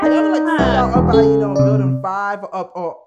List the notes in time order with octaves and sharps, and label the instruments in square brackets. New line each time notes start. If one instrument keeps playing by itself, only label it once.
[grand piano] D#4 D5
[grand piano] C2 [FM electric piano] B4 F#5
[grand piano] E1
[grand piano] C#3 [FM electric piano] A4
[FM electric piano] C3 D5